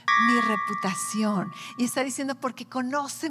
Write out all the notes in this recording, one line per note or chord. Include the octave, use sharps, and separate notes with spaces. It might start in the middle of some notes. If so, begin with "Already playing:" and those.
C#6 D6 G#6 A#6 B6 D7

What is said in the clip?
mi reputación. Y está diciendo porque conoce